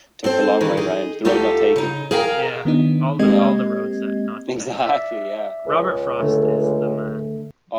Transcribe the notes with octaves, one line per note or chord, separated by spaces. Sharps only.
C4 A4 C5
D#3 E3
D#4 G#4
D2 A3 D#4 F4 G4 A4
C#3 D#4
G#4 A#4 F5 G5 A5 A#5
D#3 B3 D4 D#4
G#3 A#3 C4 G4 D#5 G#6
D5 E5
C#2
D3 A3